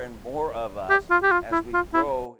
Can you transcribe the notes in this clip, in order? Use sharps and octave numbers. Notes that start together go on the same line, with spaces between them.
G4
F4
G4
F4
E4
F4
E4